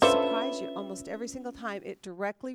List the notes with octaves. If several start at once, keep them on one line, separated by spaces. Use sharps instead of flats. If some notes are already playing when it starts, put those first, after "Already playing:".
C#4 D4 F4 A4 B4 C5 E5